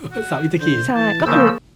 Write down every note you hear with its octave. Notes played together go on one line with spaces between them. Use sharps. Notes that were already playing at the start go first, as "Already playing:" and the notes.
F#4
D3 C5
E3 A5
C#3 F3 A#3 G5 E6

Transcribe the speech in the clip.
เสาอินทขีนใช่ก็คือ